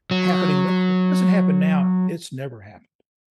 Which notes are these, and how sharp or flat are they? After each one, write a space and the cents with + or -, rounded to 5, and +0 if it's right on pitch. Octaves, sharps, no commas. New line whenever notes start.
F#3 -10